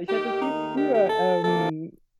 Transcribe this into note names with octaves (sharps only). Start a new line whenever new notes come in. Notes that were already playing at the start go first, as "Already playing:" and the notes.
D#2 D#3 A3 G4
D#4
G4
G4
A4
D2 C3 F3 A#3 A4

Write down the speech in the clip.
Ich hätte viel früher ähm,